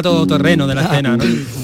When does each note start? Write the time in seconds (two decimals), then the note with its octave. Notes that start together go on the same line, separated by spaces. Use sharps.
0.09 F#2
1.06 A#2
1.23 A#2